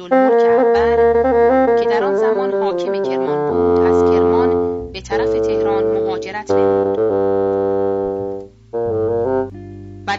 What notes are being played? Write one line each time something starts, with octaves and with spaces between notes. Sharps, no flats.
C4
A#3
C4
A#3
A#3
A#3
C4
A#3
C4
A#3
A#3
G3
A3
G3
G3
F3
G3
C3
D3
F2
A2
G2
G2
A2
G2
A#2
A2
A#2
C3